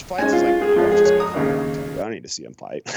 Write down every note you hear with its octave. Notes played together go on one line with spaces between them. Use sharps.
G#2 G#3 C#4 D#5 G#5
F4
F4
G#4
F2 F3 G#3 F4
G#4
G#4 C#5
A#5 D#6
D#2 C#3 A#3